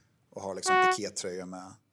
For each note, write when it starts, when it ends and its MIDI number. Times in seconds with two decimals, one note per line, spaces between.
0.67 0.91 66